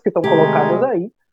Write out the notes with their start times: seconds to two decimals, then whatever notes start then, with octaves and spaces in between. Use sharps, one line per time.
0.24 C3 D#3 G#3 A3 G4 A#5 G#6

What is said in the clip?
que estão colocadas aí